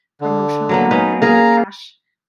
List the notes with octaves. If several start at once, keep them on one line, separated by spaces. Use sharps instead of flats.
D3
F#3 A#3 B3
C#4 D#4 B4
A#3 G#4 A#4 F5 A#5